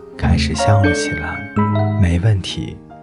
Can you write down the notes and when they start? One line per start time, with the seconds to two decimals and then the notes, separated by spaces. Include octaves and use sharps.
0.22 D#2 C3 A3
0.58 C#5 F5 A#5
0.84 D4 A4 D5 G6 C#7
1.56 G#2 G#3 B5 E6
1.75 E5 F#5